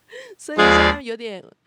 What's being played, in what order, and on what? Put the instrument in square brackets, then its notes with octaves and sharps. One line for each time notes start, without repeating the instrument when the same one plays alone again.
[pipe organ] D#2 D5 F5 [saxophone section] F3 G#3